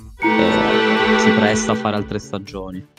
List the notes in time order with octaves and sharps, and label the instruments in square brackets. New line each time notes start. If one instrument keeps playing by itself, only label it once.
[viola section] A3 G4 B4 [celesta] E4 A#5 C#7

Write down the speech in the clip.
esatto. si presta a fare altre stagioni.